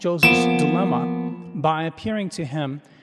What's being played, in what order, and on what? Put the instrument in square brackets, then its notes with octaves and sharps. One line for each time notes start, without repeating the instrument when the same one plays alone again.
[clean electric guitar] F3 A#3 B3 [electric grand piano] D7 E7